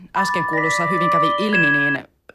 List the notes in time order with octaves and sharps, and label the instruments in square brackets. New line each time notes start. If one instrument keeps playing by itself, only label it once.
[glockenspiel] B5 D6 A6
[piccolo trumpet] D5 [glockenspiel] A#6 B6
[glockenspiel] G7
G#6 E7